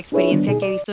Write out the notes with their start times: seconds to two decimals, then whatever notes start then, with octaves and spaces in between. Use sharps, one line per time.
0.12 D4 E4 G#4 B4 C#5 E5
0.30 D#3 G3 B3 D4
0.48 B2 D#4 G#4
0.62 D5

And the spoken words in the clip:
experiencia que he visto